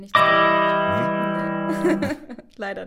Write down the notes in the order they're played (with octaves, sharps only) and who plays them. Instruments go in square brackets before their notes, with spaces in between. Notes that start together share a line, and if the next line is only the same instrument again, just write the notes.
[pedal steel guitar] E3 G3 E4 D#5 D6